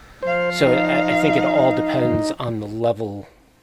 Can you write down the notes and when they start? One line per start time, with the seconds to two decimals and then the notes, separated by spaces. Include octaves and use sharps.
0.23 F3 C5 F5
0.67 D#4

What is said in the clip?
So I, I think it all depends on the level